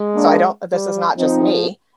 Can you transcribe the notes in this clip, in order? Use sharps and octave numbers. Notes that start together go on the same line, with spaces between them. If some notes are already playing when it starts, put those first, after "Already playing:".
Already playing: G#3
A#3 D4
G3
F3 C4 D#4